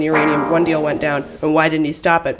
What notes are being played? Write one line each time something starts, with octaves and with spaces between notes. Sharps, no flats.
D#2 G3 G#3 A#3